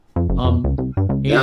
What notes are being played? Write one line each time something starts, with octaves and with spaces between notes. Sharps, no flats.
F2
F#1
F2
C#2
C2
G2
C#2